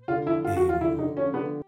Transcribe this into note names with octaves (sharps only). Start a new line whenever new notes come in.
D3 F4
F3 E4
F3 F4
F#4
F3
F4
D3 E4
D3 D#4
F3 C#4
D3 B3